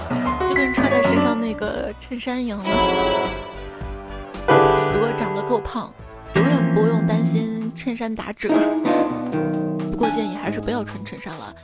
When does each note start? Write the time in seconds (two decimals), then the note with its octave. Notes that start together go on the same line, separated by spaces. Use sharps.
0.10 B1
0.26 C6
0.40 F#4
0.56 B6
0.77 G#1
0.91 C#5
1.05 F#2
1.17 D4
2.64 F2 G#2 F#3 E4 B5
4.48 D3 D4 E4 G4 G#4 B4
6.36 E3 F3 A#3 C4 C#4
8.49 D#4 E4 G#4
8.85 B3 D4 D#4 F4
9.10 B2
9.32 B1 D#3
10.03 D4 G#5
10.46 G#2